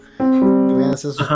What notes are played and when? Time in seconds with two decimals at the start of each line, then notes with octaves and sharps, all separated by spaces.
0.20 C4
0.42 G3